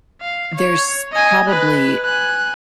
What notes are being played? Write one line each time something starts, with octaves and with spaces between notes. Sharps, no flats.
F5
C#5
D#5 G#5
B4 F#6
G#5 F#6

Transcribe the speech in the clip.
there's probably